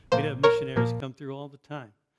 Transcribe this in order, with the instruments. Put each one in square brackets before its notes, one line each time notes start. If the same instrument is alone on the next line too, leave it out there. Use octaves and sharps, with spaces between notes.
[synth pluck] A#2 F3 A#3 C5
A#4 C#5
A#2 F3 A#3